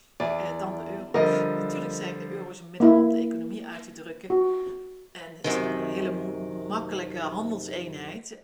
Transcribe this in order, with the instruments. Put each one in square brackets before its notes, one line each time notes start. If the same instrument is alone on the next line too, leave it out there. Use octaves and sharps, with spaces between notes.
[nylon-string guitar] E2 [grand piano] D5
[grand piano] D3 F3 G3 [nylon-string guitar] A#4 D#5
[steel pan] A#3 E4
F#4
[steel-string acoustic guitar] F#2 C3 D#3